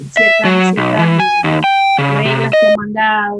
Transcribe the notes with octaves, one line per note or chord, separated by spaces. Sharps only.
E5
F#3
B1
E3
G#5
D#2
G5
C#3
C3
D#5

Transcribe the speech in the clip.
ciertas, ciertas mm, reglas que han mandado